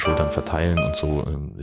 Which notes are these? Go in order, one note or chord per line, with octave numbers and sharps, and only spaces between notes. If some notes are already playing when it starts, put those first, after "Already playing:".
A2 G3 D5
D#5